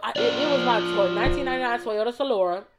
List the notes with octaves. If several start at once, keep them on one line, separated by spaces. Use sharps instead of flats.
F4 C5 D5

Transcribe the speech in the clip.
I, it, it, was my to- 1999 Toyota Solara.